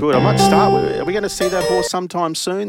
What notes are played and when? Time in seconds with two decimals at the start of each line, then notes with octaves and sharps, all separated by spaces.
0.13 C2
0.39 G4
1.41 D5
1.61 A#4